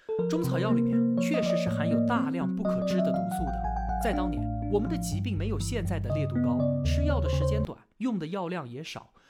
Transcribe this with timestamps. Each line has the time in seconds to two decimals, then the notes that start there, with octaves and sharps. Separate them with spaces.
0.09 A4
0.19 F3 A#4
0.36 B4
0.44 C3
0.52 C5
0.69 A#3
0.93 A#3
1.17 F3 C#5
1.34 D#5
1.43 F3 D5
1.50 D#5
1.67 A2
1.91 A#3
2.16 C4
2.41 F#3
2.65 F#3 D#5
2.82 D5
2.91 F#3
2.98 E5
3.14 E3 F5
3.31 F#5
3.39 A1
3.47 G5
3.64 A1 G#5
3.76 G5
3.89 A1 F#5
4.01 F5
4.13 D4 F5
4.37 A2
4.62 D4
4.87 F3
5.12 G2
5.36 G1
5.60 E3
5.85 G2
6.10 C#3 D#5
6.35 B3
6.59 C#3 D5
6.84 D#2
7.08 C#3 C#5
7.25 C5
7.33 C#3
7.42 C5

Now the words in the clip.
中草药里面啊，确实是含有大量不可知的毒素的，在当年。我们的疾病没有现在的烈度高，吃药的时间短，用的药量也少，